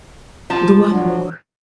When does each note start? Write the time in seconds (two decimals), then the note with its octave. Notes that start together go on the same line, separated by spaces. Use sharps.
0.50 F3 A5
0.90 D3 F#3 D4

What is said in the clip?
do amor,